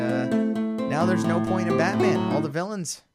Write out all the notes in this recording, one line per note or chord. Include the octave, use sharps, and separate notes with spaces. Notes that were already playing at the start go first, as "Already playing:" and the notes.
Already playing: A3 E4
C4
A3
A3
C4
A2
A2
A2
C4 G4
A2
F#4
F#3
D#4